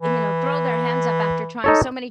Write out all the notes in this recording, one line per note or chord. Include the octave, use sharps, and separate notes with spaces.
E3
D#4 A4 C#5